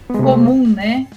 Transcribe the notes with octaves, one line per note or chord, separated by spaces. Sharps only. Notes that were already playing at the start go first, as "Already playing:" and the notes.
C3 G#3 A3 B3 C4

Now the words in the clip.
comum, né?